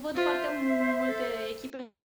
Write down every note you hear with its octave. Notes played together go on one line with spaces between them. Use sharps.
F4 C5 E5
A4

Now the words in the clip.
văd foarte multe echipe